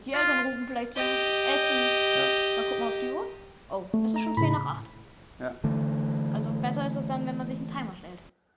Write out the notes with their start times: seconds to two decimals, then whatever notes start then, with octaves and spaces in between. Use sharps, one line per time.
0.14 F4
0.96 G4 D#5
3.94 A3
4.16 A#5
4.37 A2 C#3 B5
5.64 D3 E3 A3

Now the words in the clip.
die Eltern rufen vielleicht zum Essen. Ja. Dann guckt man auf die Uhr, oh, es ist schon zehn nach acht. Ja. Also besser ist es dann, wenn man sich einen Timer stellt.